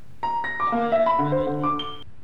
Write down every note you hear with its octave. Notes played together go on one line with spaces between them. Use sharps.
A#5
A#6
D6
A#3
E5
B5
D3
C5
D3
D6
G7